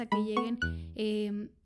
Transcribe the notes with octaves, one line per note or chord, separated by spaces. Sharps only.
G#3 B5
B3 C#6
E2 F#6